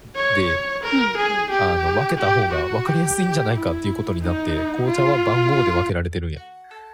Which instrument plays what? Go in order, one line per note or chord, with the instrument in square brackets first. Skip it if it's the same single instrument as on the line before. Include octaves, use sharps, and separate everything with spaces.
[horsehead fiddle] C#5
A#4
G#4
G4
G4
F#4
G4
E4
D#4
F4